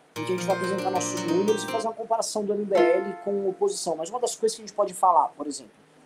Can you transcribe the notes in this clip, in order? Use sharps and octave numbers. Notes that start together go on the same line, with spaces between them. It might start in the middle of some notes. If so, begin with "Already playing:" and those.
A#2
F3
C5
F#3
D4
A#2
F#3
D#4
G4
C4
F4 A4